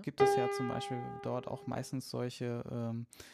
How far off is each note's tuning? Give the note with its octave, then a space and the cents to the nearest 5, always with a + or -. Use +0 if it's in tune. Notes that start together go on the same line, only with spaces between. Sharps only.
G4 +40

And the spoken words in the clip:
gibt es ja zum Beispiel dort auch meistens solche ähm,